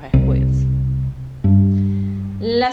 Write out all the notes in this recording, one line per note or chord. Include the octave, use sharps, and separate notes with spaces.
C2
G2